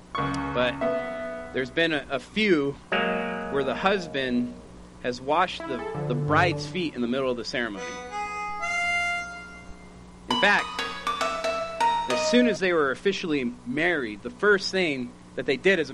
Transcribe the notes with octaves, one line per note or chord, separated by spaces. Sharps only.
C#2 C#6
B3 E5
F#3 G#3 A#3
E4
G#4 A4
D3 F3
G2
D4
B3
G#4
F5
B5
D#6
C#5
D6
E5
E5
A#5
D#5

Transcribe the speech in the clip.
but there's been a, a few where the husband has washed the, the bride's feet in the middle of the ceremony. In fact, as soon as they were officially married, the first thing that they did as a